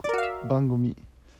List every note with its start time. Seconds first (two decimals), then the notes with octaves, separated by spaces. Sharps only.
0.04 D5
0.09 A#4
0.13 F#4
0.18 F5
0.23 E5